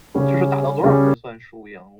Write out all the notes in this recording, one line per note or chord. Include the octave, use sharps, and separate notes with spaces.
C#3 G3 C#4 G#4
C#3 G3 C#4 G#4